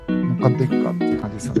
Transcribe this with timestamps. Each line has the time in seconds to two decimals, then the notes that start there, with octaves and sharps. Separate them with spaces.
0.08 F#3 B3 D#4
0.23 F3
0.39 G#3 D#4 F#4
0.55 D#3
0.70 G#3 B3 D#4 F#4
0.86 F3
1.01 A#3 D#4 F#4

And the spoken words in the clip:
乗っかっていくかっていう感じですよね。